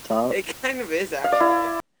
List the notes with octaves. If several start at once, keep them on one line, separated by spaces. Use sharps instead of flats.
F5
D5
E4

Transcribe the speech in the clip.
top? It kind of is actually.